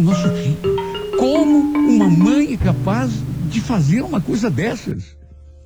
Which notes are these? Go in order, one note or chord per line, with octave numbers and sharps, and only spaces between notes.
F3
G#4
G4
A#5
G#4
G4
D4
G#5
D4
C#4
D4
B2 D3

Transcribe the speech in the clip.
nosso filho. Como uma mãe é capaz de fazer uma coisa dessas?